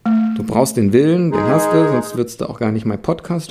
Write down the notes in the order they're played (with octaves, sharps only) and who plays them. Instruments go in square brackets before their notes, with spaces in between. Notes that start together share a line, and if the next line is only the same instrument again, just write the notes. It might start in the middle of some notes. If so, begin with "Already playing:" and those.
[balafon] A3
[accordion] G#3 D#4 G#4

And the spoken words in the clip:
du brauchst den Willen, den hast du, sonst würdest du auch gar nicht meinen Podcast